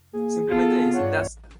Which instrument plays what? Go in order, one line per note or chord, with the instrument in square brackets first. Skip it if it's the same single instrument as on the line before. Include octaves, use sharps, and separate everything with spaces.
[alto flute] A#3 [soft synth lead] G#4
[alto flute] B3 [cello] F4 A4
[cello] G2 C#5 [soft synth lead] F#5